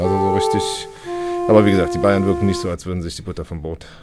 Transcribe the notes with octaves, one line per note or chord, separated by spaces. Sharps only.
G4 A4
F4